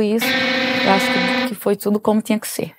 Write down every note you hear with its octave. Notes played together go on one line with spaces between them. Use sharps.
B3 C4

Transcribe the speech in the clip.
isso, eu acho que, que foi tudo como tinha que ser.